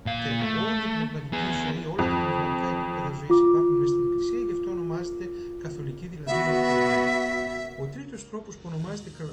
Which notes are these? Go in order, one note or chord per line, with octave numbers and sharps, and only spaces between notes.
A#2 F5
A3
B3 G#4
F2
F4 D6
B3 F#4 E5